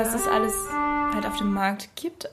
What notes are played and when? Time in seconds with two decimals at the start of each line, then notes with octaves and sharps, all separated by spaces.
0.17 G4
0.66 D4
1.20 D4